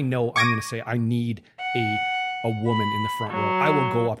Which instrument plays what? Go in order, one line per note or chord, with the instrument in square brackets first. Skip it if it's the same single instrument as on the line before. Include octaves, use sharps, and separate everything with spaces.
[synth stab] C#6 D6 G#6 A#6 D7 D#7
[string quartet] F#5
B5
F#3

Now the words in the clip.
know i'm going to say i need a a woman in the front row i will go up